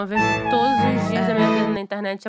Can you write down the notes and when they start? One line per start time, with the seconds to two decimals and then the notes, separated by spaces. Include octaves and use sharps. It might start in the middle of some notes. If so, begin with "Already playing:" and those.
0.16 B1 A2 E3 A3 A5
0.46 G#5
0.76 G#2 D#3 F#3
1.06 E5
1.36 E3 A3 E4 A4 D#5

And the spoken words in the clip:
Eu vejo todos os dias É. da minha vida na internet.